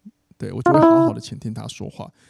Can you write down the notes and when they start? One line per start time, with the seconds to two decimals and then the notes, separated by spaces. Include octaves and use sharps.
0.66 F4
0.74 D#4
0.83 E4